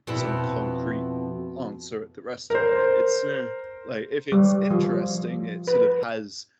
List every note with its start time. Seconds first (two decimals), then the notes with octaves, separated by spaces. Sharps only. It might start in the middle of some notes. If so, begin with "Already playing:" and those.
0.07 F2 B2 E4
2.50 A#4 C5
4.32 G3
4.71 F3
5.67 B4